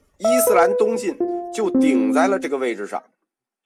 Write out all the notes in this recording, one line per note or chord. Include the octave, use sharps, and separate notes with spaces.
E5
B4
F4
C4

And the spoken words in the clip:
伊斯兰东进就顶在了这个位置上，